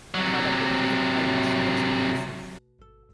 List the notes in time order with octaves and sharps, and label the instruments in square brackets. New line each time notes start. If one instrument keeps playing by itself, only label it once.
[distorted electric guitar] C3 F#3